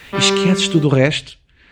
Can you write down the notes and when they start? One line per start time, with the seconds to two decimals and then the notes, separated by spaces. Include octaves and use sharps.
0.14 G3